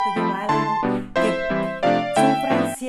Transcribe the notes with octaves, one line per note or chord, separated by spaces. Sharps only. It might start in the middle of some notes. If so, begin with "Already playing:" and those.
Already playing: G5 B5
F3 A3 C4
D3 A3 E4 A5 C6
B2 G3 B3 D4
F3 C4 E4 C5 E5
E3 G3 C4 E4
C3 F3 A3 D4 D5 F5
D3 A3 E4 E5 G5
A2 F3 B3 D4